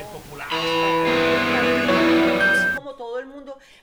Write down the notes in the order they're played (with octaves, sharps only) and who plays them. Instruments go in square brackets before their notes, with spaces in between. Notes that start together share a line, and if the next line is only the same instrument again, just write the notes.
[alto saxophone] E3 [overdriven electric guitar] A5 B5
[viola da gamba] G2 B3 G#4 [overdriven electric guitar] C4 A#4
[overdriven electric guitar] F#3 G3 [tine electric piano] E4 C#5
[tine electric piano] G6